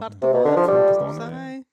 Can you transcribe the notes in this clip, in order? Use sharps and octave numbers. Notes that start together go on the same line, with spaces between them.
C3
B2
D3
F3
G3